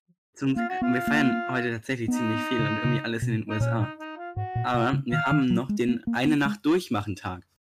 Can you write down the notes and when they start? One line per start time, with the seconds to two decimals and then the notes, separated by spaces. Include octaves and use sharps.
0.56 A#3 F4
0.69 F#4
0.81 B3 F4
1.07 A#3
2.08 B3 D#4
2.34 B3
2.59 C#3
2.84 C#3
3.22 B2
3.49 D#4
3.60 A#2 C#4
3.79 D#4
3.99 D#4
4.17 F4
4.36 G#2 F#4
4.55 A#2
4.74 B2
4.93 C#3
5.12 D#3 F5
5.31 D#3
5.50 F#3
5.69 G#3
5.88 A#3
6.07 A#3
6.26 B3
6.45 G#3